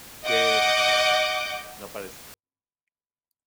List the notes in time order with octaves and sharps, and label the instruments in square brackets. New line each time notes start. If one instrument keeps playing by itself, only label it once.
[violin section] D#5 F#5 D6 G6